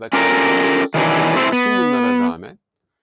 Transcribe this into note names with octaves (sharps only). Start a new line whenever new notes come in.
C#4 D4 F4 G4 A4 A#4
D#3 E3 F#3 D4
A3 C4 E4 C5
B3